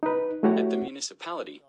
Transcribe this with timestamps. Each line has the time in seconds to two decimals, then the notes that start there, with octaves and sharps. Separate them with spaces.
0.03 D#4 B4
0.43 A3 E4 F#4 G4 C#5 F#5